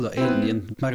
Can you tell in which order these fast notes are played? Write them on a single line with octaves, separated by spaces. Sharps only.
C4 E4 B4 B3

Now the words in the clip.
dat eigenlijk niet in. Ik merk